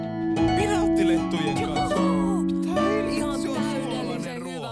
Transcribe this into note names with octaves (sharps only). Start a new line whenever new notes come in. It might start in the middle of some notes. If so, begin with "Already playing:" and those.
Already playing: A2 E3 B3 E4
A2 E3 B3 E4 G#5
F#5
G#5
F#3 C#4 E4 G#5
G#5
G#5
F#5
F#5
D5
F#3 C#4 E4 C#5
D3 A3 C#4 E4 D5
D3 A3 C#4 E4